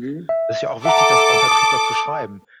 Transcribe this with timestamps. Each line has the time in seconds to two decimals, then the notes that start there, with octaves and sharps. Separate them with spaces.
0.29 E5
0.85 A4 E5 F#5 A#5 D6
1.48 A5 D#6